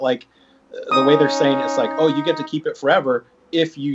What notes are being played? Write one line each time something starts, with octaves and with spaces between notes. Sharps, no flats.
C#4 D#4 D#6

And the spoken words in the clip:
Like the way they're saying it's like, oh, you get to keep it forever if you